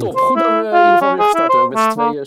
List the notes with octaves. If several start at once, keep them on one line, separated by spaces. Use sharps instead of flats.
C5
E4
F4
C#4
G#4
E4
C5
A3
A#3